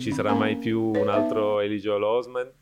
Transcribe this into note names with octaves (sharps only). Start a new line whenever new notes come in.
C4
A#3 C#4 A#4 F5 G#5 A#5
B4 C#5
B3 D#4 E5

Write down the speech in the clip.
ci sarà mai più un altro Elijah Osman.